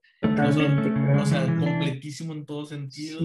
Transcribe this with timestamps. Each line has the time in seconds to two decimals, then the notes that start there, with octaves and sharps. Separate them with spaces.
0.24 A3
0.42 C#4
0.60 C#4
0.78 A3
0.96 C#3
1.14 G#3
1.31 E3
1.48 E3
1.66 D4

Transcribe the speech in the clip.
Totalmente, creo. O sea, completísimo en todo sentido, Sí.